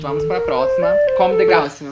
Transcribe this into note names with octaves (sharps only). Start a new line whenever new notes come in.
A4
A#4
C5
D5
C5
A4